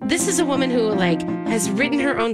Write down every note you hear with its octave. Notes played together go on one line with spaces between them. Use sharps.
C4
F3
D#4
F3
C4
F3
D#4
F3
F3
C3
A#3
F4